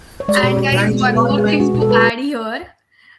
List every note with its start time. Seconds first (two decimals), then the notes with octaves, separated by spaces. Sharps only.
0.20 C#5
0.28 G#3 D5
0.43 B2
0.57 B2
0.72 B2
0.87 G#3
1.01 G#3
1.16 B2 B4
1.31 G#3
1.38 G#4
1.45 G#3
1.60 G#3 F#4
1.75 B2
1.82 A4
1.89 G#3 B4